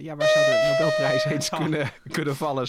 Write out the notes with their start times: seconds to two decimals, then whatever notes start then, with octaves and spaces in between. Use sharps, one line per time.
0.22 D#5
0.52 E5
0.83 D#5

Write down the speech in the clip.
ja, waar zou de Nobelprijs eens kunnen, kunnen vallen?